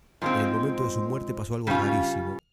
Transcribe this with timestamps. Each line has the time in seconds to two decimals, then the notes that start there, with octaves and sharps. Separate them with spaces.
0.22 G#2 F3 G#3 C4
1.67 C#3 G3 C#4 F4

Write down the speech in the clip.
En el momento de su muerte pasó algo rarísimo.